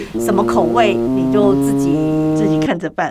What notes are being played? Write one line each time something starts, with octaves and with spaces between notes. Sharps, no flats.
A2
A#2
C3
C3
C#3
D#3